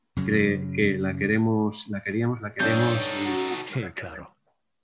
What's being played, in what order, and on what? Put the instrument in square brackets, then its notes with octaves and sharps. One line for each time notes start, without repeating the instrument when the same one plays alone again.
[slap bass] F#2 C#3 F#3
[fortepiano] G2 D4 [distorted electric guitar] D#4 A4 [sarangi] C#5 [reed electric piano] G6
[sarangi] F#4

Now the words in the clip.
que, la queremos, la queríamos, la queremos y... Sí, claro.